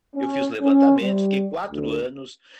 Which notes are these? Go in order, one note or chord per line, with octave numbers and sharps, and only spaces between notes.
C#4
C#4
G3
D2